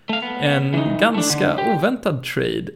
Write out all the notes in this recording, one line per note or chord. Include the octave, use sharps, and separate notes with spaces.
A3 F5
B3
E3 D#4
A3 D4
D3
G4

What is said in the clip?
En ganska oväntad trade.